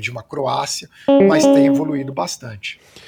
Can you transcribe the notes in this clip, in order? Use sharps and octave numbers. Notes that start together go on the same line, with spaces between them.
C#4
G3
D#4
C#4